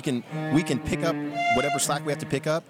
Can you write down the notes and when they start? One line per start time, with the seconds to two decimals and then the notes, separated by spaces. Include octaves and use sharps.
0.29 D#3
0.84 D3
1.36 F5
1.84 D#3